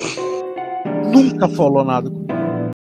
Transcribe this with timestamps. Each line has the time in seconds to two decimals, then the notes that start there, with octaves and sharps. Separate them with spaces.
0.17 F#4 C5
0.56 F4 F#5
0.85 E3 G3 G#3 A#3 D4
2.29 A#2 D3 F3 B3 E4